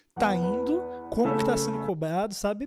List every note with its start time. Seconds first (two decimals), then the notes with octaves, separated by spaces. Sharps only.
0.16 E2 E3 B3 F#5
0.43 B4
1.24 C#3 A3 C#4 A4